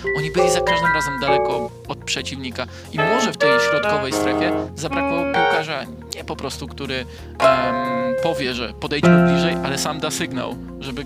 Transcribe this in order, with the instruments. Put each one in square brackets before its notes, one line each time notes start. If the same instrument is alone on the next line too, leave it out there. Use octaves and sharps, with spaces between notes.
[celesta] G4 B6
F#4 G#4 C5 C#5 G5 D6
D5 B5 A#6 C7 G7
B5 F6 G6 B6
F#4 A4 D5 G#5 D6 C#7
[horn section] C4 D4 G#4 A4 D#5 E5
A#4 D5
G#3
G#2 C3 D#3
C#4
G#4 A#4 C#5 F#5 G5
[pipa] C#3 F4 E5
[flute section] C5
[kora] F3 C4 E5 G5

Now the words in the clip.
Oni byli za każdym razem daleko od przeciwnika i może w tej środkowej strefie zabrakło piłkarza nie po prostu, który em, powie, że podejdźmy bliżej, ale sam da sygnał, żeby